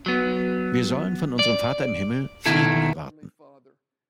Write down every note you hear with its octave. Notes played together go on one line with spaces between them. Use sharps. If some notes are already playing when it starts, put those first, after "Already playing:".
F#3 B3
D5
B2 D#3 E4 A4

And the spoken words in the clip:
Wir sollen von unserem Vater im Himmel Frieden erwarten.